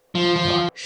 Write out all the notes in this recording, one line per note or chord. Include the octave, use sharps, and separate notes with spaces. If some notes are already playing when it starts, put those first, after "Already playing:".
F3
F3